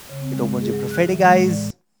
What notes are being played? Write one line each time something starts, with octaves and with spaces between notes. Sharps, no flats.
C#3
C4
G#3
G#2
G#4
F#3
F#6
E3
G#3
A2
D5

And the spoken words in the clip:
it opens your prophetic eyes,